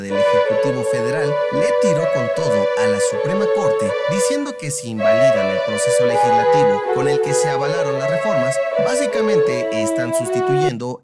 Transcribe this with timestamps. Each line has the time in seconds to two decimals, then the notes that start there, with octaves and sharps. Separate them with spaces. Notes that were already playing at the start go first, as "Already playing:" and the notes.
0.11 B4 D5
0.48 A4 C#5
0.86 A4 C#5
1.24 B4 D5
1.99 C#5 E5
2.36 B4 D5
3.11 A4 C#5
3.86 B4 D5
4.99 C#5 E5
5.36 B4 D5
6.11 G#4 B4
6.86 F#4 A4
7.24 G#4 B4
7.61 A4 C#5
7.99 C#5 E5
8.74 B4 D5
9.12 A4 C#5
9.49 E4
10.24 F#4